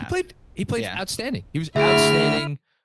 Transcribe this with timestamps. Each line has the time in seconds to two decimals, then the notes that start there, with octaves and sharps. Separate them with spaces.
1.76 D2 E4 G#4 E5 F6 D7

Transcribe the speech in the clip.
He half. played. He played Yeah. outstanding. He was Yeah. outstanding.